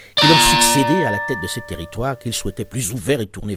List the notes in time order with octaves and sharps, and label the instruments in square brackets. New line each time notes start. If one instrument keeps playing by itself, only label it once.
[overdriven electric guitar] D5 A#5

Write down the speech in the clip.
qui l'ont succédé à la tête de ce territoire qu'il souhaitait plus ouvert et tourné